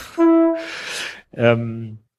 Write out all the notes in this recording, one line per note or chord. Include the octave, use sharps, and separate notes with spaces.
E4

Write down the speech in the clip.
ähm,